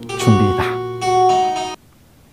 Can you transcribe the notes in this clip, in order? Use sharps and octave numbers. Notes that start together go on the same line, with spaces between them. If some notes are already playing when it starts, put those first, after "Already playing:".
Already playing: A#2
G4
F#4
F#4
D#4
D#4